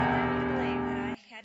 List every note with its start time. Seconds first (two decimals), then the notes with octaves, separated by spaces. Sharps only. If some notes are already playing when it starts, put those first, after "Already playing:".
Already playing: E1 D2 C3